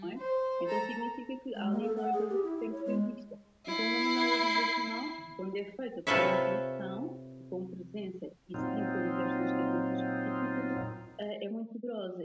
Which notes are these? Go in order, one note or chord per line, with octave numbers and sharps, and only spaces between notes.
C5
A4 A#5
G#3
A#3
A4
F#5
G#4
G4
E4
E4
C#5
G#3
E4 C7
C3 F4 A4 B4 C#5 E5
A#2 F#3 C4 D#4 F4